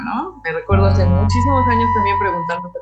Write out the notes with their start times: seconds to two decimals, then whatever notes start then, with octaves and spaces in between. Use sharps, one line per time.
0.71 F#1 F#2 C#3 G#3
1.30 A#5 B5